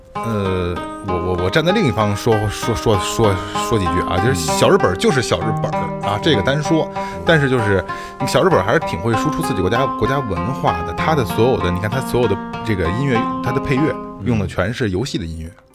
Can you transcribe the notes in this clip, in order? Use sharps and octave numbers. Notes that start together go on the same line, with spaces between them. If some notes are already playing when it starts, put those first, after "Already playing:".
G#3
D#4
D#4
G#3
D#4
G#4
D#4
G4
D#4
G#3
D#4
G#3
C4
G4
G3
G4
G4
D#3
G3
G3
G3
G3
G3
G#4
G3
F4
G3
G3
G3
C4
G#4
C4
F4
F3
G#4
F3
A#3
F3
A#3
A#3
A#3
F3
C4
G#3
G#3